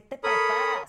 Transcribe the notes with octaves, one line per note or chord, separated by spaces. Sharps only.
A4 A#4 C#5 B5 D#6